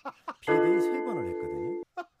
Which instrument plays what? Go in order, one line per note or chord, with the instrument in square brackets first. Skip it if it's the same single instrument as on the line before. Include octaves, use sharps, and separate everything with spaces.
[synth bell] D4 F4 A4 B4 A5 C7